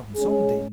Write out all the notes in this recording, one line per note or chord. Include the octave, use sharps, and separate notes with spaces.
G#3 C#4 G#4